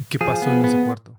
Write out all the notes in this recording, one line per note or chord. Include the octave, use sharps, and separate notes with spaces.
F3 G#4
B3
B3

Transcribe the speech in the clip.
¿Qué pasó en ese cuarto?